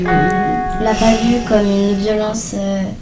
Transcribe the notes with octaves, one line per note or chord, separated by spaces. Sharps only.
F#4 G#4